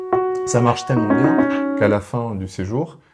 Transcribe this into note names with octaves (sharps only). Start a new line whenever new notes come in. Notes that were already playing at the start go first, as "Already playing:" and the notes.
Already playing: F#4
F#4
D#4
C#4
D#4
C#4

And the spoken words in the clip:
Ça marche tellement bien qu'à la fin du séjour,